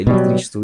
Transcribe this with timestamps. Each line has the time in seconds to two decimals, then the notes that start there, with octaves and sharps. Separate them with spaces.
0.07 B2
0.10 G3
0.14 F#3